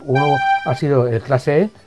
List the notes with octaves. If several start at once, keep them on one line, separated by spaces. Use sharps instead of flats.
G5